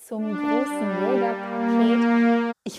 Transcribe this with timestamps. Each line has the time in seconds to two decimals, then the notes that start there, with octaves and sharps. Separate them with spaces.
0.18 D4
0.68 G3
1.36 A#3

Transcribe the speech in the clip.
zum großen Jägerpaket. Ich